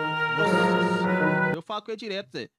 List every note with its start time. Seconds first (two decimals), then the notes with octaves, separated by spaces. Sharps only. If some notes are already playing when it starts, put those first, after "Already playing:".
Already playing: D#3 A#4
0.38 G#3
0.45 F#3
0.52 F3
0.60 F#3
1.04 F#3 B4
1.20 D#3